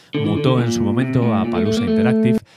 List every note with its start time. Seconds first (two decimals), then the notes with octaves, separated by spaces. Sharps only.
0.15 D3
0.25 E3
0.37 D3
0.47 D3
0.58 A#2
1.01 C3
1.22 A2
1.45 A#2
1.55 A3
1.66 A3
1.77 A#3
1.87 A3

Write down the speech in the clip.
Mutó en su momento a Palusa Interactive